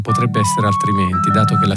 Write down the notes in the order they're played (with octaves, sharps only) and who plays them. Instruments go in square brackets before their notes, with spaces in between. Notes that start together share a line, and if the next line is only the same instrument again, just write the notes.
[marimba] D3 F#3 [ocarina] D6
[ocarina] C#6
B5
C#6
[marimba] E3 G3 [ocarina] E6
[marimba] D3 F#3
D3 F#3
[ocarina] E6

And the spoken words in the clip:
potrebbe essere altrimenti, dato che l'ha